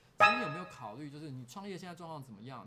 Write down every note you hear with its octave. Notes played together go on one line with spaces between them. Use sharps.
D#5 G#5 D#6 E6